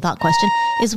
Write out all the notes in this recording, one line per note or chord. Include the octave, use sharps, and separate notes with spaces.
A#5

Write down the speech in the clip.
thought question. Is